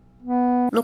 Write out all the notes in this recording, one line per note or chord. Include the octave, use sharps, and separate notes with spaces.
B3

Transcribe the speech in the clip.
No